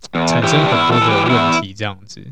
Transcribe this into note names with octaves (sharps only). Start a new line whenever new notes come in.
E2
E3 G4
D4
E2 E4
A4
E3
G4
G4
E2 E4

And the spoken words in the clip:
产生很多的问题，这样子。